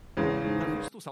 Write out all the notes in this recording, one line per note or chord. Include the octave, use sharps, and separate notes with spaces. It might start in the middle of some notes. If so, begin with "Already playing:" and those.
E2 C#3 G#3
G#2
D#3